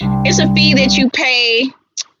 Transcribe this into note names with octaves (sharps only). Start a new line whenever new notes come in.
C2 C3 G3 D4
C2 C3 G3 C4